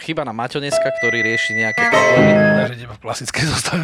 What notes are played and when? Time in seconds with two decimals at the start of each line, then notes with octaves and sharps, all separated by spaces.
0.72 E5
0.98 B6
1.78 A#3
1.92 C3 A4 D#5 C6 C#7
2.16 G#2 B2 D#3
2.36 G#6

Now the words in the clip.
Chyba na Maťo dneska, ktorý rieši nejaké problémy. Takže ideme v klasickej zostave.